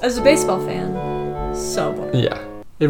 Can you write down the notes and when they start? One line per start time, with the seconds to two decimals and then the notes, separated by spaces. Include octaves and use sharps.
0.16 D2 A4
0.55 D3
0.95 D2 B4
1.34 D2 A4
1.74 G#2 E5
1.99 D5
2.13 G#2
2.25 C#5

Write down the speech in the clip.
As a baseball fan, so boring. yeah, it